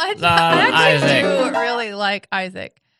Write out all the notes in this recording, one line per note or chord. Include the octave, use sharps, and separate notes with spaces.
B2 C4 D#4 G4
A4 B4 A#5 B5
F#3 B3 C#4 D#4 C#5 D#5
F#3 G4 A4 C#5 D#5
C4 D4 D#4
E5 G5 A#5 B5 F6